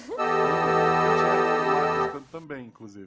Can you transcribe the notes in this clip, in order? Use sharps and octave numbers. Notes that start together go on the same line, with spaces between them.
E2 B3 G4 A4 D#5 E6